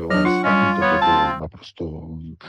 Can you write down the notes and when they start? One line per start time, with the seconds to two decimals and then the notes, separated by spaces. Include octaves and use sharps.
0.10 F#3 D4 D#5 F6
0.25 F4 F#5 C#6
0.44 G3 C#4 F4 D#5
0.82 B3 C#5
1.02 C4 A5